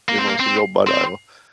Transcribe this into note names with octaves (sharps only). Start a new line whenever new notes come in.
A#3
C4
A#3
C4
C4